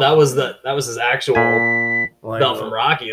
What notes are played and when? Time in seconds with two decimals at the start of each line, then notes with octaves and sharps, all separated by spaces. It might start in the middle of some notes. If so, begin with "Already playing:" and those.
1.35 A#2 G#5 B6